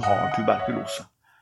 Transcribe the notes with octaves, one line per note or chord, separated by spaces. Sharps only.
D#5 F#5
D#5 F#5
D#5
C#5 E5